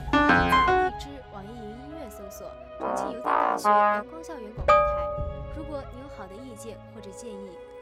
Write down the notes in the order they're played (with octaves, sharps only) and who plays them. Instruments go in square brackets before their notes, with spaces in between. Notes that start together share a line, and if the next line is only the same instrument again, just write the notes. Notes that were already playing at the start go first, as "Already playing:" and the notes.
[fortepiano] D4
F2
C6
F#4
[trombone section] C2
A#1
G#3
[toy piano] D5 G#5 D#6